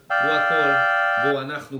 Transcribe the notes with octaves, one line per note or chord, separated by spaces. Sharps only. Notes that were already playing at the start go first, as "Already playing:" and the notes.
D5 F5 G5 E6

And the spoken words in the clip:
הוא הכל, והוא אנחנו